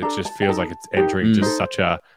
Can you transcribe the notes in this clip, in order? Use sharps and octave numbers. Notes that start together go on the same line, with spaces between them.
D4 A4 A#5
A5
G5
D#4 A4 A5
D#4 G4 A#4
D#4 A4 C5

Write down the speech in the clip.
It just feels like it's entering mm. just such a